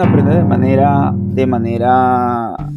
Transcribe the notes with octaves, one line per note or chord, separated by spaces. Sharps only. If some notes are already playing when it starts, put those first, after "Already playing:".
G2 A#2 C#3 F3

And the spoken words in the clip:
aprender de manera, de manera